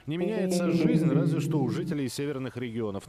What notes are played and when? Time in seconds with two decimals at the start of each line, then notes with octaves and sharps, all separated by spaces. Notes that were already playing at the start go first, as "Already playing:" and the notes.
0.21 F3
0.37 F#3
0.51 F3
0.66 E3
0.80 D#3
1.11 C#3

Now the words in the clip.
Не меняется жизнь разве что у жителей северных регионов.